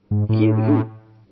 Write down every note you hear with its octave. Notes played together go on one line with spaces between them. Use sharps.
G#2
A2